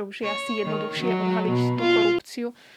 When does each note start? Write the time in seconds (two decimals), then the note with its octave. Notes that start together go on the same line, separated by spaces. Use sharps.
0.23 C#5
0.64 D#3
0.99 F#3
1.48 B2
1.79 F4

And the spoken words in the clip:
už je asi jednoduchšie odhaliť tú korupciu,